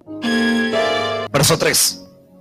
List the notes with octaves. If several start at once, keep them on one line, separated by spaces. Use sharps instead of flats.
A#3 G4 A4 C5 G#6
A#3 G#4 C5 D5 E5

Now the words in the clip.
Verso 3.